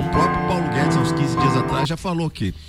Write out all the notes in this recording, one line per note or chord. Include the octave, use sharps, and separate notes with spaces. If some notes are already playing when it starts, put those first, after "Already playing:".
Already playing: F2 D3 F3 F5
F2 D3 F3 C6
D2 C3 E3
D2 C3 E3 C6
A#5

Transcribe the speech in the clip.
O próprio Paulo Guedes, há uns 15 dias atrás, já falou que,